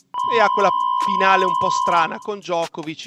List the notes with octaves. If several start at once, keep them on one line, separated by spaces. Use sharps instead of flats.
B5 C6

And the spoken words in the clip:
e ha quella finale un po' strana con Djokovic